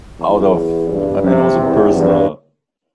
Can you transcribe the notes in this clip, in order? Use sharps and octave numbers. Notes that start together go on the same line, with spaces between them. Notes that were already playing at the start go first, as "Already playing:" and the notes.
E2
G2
C3
E2
G2